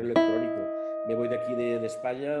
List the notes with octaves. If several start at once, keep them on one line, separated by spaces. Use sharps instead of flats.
E4 D#5